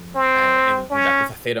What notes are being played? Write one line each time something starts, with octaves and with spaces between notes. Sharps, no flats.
C4
C#4